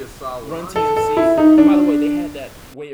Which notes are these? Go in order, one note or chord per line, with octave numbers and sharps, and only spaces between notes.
A4
A4
E4
D#4
D4